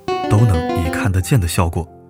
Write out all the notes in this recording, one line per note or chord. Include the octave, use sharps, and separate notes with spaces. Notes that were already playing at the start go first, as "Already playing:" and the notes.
F#4
D4
B3
B3
F4
C4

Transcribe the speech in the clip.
都能以看得见的效果